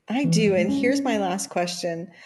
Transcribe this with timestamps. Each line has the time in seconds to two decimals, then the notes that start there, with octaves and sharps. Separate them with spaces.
0.24 E3
0.35 G#3
0.46 G3
0.57 G#3
0.69 C#4